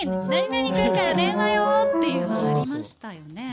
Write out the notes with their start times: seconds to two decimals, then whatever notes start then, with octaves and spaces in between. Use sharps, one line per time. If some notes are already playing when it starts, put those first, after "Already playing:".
0.04 F#3
0.29 C5
0.48 C4
0.68 F#3
1.14 F4
1.33 G#3
1.66 C#5
1.93 E4
2.10 F3
2.27 A3
2.41 D3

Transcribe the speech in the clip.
々何々くんから電話よっていうのはありましたよね。